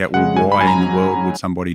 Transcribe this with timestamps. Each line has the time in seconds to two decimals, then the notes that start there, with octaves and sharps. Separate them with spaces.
0.14 C#3 G#3 F#5
0.36 G#2 G#5
0.52 B5
0.59 F#3 C#4 G#5
0.67 A#5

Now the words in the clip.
out, well, why in the world would somebody